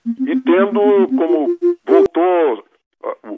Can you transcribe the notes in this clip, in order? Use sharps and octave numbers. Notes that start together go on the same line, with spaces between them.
A#3
C4
C4
C4
A#3
A#3
C4
A#3
C4
F4
F4
F4
G4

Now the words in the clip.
e tendo como voltou